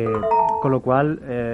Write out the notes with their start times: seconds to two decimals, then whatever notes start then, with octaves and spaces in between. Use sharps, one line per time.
0.06 A4
0.15 C6
0.23 E5
0.31 A#5
0.39 A5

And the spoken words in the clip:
con lo cual,